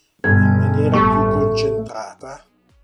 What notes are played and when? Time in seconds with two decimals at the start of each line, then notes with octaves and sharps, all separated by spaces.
0.24 G1 B2 G#6
0.94 A1 A3 G4 C#6